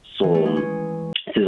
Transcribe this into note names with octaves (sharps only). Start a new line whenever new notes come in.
E3
A3
G#3
C#4